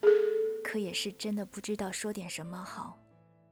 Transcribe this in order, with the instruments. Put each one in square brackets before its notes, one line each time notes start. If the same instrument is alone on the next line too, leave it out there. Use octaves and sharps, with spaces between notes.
[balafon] G#4 A4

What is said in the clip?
可也是真的不知道说点什么好。